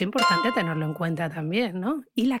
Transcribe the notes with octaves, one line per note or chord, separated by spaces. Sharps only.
F5 C6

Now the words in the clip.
importante tenerlo en cuenta también, ¿no? Y la